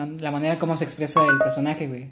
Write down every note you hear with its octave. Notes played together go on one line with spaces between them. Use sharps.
C#6
F#6
D#5